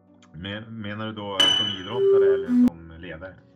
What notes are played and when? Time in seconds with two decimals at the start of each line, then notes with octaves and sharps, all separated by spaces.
1.40 F#7
1.92 G4
2.47 B3